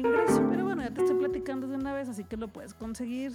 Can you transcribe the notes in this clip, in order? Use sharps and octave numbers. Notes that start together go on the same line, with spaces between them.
A#4
A4
D3 A3 C4 G4
F#4